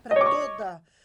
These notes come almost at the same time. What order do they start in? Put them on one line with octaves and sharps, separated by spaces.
D#5 C#5 D6 C#6